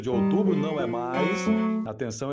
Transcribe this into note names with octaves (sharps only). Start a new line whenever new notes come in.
D#3 G3
F3 A4
F4
F#3 C4
A3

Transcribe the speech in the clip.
de outubro, não é mais. Atenção,